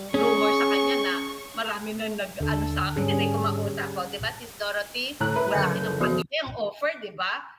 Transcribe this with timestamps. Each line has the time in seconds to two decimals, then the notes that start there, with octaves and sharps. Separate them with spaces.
0.14 C#4 G#4 C#6
2.40 D#2 D3 A4
2.96 G#2 G3 C#4 G#4
5.20 A2 A#5 F#6
5.36 B4 E5
5.55 F#1 A4 G6
6.00 F3 F#4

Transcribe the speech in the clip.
rumor sa kanya na marami nang nag, ano sa akin, eh, kumausap ko. Di ba, Sis Dorothy? Malaki Yeah. ng palaki ang offer, di ba?